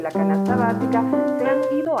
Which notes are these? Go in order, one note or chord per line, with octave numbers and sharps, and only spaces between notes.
G3
A2
C4
D4
C5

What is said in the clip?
la canasta básica se han ido